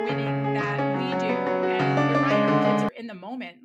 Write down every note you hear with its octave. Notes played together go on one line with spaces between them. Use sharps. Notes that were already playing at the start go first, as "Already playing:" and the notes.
Already playing: A3 G#4
C#3
C#3
G#4
C#3
C#4
F#3
F#3
B3
F#3
F#4
C#3
D4
D4
G#3
D3
G#3